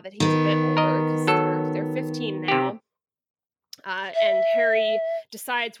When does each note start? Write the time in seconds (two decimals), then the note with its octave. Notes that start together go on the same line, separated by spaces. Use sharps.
0.20 D#3 B3
0.77 A#4 D#5
1.27 F#3 A4
2.48 C3 G4
4.15 E5